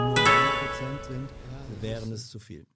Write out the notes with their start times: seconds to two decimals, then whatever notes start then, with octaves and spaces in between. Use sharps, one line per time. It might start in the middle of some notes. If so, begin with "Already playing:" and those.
Already playing: B2 G#4
0.16 B4
0.25 A4 C#5